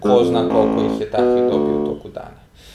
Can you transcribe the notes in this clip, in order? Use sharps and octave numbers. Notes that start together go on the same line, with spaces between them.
G#2
F2
A1
B2
D2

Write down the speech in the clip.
Ko zna koliko ih je takvih dobio toku dana.